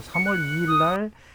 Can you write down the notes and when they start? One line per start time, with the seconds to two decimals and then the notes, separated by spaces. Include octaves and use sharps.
0.14 C#7
0.26 F#6
0.67 D#6